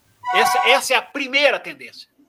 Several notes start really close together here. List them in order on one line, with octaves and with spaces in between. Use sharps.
B5 F#5 C#6 G5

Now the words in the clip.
Essa, essa é a primeira tendência.